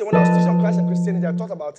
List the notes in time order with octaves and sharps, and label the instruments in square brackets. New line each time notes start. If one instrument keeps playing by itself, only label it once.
[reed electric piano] F3 [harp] A4 B4 D#5